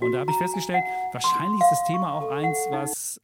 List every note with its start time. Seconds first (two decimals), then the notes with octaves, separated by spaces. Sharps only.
0.02 F#4
0.28 A#5
0.54 G#5
0.74 F#5
1.24 C6
1.61 F5
1.94 C#6
2.21 A4
2.44 F#5
2.73 D#4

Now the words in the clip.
Und da habe ich festgestellt, wahrscheinlich ist das Thema auch eins, was...